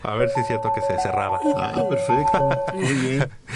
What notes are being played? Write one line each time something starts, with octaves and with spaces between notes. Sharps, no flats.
C#5
A5
C#5
A5
C#5
F#5
F#5
A5
C#5
F#5
C#5
C#5
A5
A5
C#5
C#5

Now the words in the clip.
A ver si es cierto que se cerraba. Ah, perfecto. Muy bien.